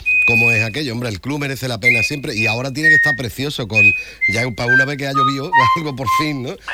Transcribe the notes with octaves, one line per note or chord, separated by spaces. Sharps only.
D#7
C7
D#7
D#7
A#6
D#7
C7
G6
D#6
A#5
C6
C6